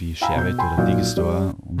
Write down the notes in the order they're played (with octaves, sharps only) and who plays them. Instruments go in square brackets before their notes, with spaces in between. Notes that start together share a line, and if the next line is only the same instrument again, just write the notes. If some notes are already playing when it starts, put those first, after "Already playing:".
[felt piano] F5 G5 G#5 A#5 B5 E6
B2 G6
G5 G#5 B5 C6
B1 A#2 F#4 F5 G6
G3 D5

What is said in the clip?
wie Shareit oder Digistore und mhm.